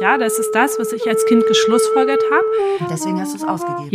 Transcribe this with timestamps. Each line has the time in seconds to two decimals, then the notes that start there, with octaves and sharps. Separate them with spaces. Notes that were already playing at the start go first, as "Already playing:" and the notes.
Already playing: A4
0.99 B4
1.02 A4
2.58 G4
2.79 F4
2.98 D#4
3.18 D4
3.38 D#4
3.58 F4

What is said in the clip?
Ja, das ist das, was ich als Kind geschlussfolgert habe. Deswegen hast du es ausgegeben.